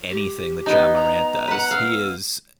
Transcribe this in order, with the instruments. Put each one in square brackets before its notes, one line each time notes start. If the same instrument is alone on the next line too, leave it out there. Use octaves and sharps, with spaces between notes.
[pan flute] G4
[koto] B3 D#4
[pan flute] A#5
[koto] B4 F#5
[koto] F5 [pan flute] E6